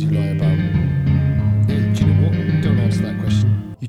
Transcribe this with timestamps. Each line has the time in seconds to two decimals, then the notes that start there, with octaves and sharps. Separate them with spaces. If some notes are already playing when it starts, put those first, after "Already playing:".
Already playing: D#3
0.12 G2
0.42 G2 D#3
0.59 F3
0.74 F2 C#3 F3
1.06 F2 C#3 F3 G#3
1.38 G#2
1.69 G#2 F3 G#3
2.01 G2 D#3 G3
2.32 G2 F3
2.49 D#3
2.64 G#2 F3
2.77 G3
2.92 G#2 F3
3.27 G#2